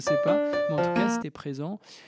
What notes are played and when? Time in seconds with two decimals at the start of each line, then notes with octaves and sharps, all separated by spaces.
0.07 D5
0.27 D4
0.53 D5
0.78 F3
0.96 A#3